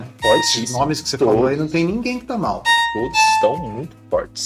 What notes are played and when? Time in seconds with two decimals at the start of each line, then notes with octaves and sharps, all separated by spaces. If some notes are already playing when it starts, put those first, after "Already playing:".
0.22 A#5
2.65 A#5
3.14 A5